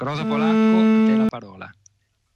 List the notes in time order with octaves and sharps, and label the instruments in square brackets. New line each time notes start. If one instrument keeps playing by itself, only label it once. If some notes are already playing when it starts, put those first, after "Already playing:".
[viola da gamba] A3